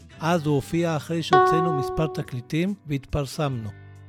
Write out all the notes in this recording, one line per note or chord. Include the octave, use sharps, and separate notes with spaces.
F#4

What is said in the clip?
אז הוא הופיע אחרי שהוצאנו מספר תקליטים והתפרסמנו.